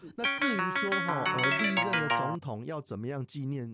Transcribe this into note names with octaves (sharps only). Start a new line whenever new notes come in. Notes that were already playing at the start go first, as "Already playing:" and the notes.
C#4 G5
C#4
F#3
C#4
C#4
D3
F#3 F#5
F#5
C#4
E5
E4 D5
A#2 C#5
A#3 B4
A#2 A#4